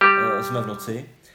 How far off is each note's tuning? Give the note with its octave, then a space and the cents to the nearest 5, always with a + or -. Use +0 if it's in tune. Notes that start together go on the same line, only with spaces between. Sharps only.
G3 +0 G4 +0